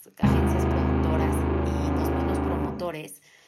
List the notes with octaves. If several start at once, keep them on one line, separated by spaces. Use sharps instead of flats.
D#2 C3 G#3